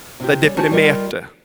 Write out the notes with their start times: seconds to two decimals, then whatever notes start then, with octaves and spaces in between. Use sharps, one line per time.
0.20 C3 E4 G4
0.43 G3 C#4
0.57 C#4 F#4 C5 A5
0.71 G3 F4 A#4 D#5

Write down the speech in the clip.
de deprimerte,